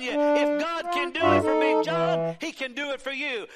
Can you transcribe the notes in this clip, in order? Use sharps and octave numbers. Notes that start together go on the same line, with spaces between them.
D4
F4
G2 D4 F4 F#4 E5
D#4 A4
E3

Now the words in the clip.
you, if God can do it for Big John, He can do it for you